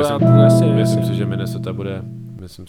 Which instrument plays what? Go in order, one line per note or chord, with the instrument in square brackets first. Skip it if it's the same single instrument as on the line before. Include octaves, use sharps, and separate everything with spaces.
[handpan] B2 F3 G#3 E4 E5